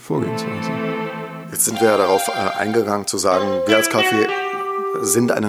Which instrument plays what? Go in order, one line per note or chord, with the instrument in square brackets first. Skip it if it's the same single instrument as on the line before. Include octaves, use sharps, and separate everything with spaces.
[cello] E3 A3 [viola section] C4 A4
[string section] F5 G5
[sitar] C4
E4
F#4
G4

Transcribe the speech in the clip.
Vorgehensweise. Jetzt sind wir ja darauf äh, eingegangen zu sagen, wir als KfW sind eine